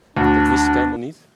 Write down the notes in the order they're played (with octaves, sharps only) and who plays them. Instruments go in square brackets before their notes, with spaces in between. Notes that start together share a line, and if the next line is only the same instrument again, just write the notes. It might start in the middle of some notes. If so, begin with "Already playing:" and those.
[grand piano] D2 [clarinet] D4